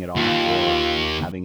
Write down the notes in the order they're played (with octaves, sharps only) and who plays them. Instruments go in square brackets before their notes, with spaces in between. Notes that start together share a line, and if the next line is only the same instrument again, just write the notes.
[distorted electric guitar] D#2 [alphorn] F4